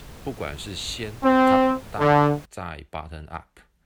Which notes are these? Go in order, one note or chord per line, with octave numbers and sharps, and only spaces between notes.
C4
D3